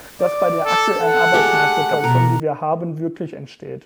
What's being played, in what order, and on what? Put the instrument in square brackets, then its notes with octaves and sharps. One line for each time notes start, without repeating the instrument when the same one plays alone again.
[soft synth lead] D5
[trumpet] A4
[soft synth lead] A4 [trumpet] F#5
[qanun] G#3 A3 G4
[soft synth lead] B2 [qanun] A#4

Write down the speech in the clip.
das bei der aktuellen Arbeitsmarktsituation, die wir haben, wirklich entsteht.